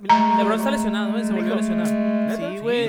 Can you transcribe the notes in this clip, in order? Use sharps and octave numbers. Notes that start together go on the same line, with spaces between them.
G#3 A3 A#5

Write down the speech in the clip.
mijo, LeBron está lesionado, ¿eh? Se volvió a lesionar. ¿Neta? Sí, Sí, güey.